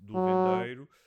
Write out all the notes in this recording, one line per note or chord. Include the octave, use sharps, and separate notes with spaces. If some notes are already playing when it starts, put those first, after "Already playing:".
F#3